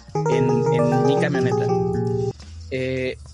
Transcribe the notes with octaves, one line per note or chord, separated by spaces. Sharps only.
D#3 G#4
A#4
G#4
C3
G#4
D#3 A#4
D5
C3 G5
G#4
F3 G#4
G4
A#2
G#4
F3 G4
A#2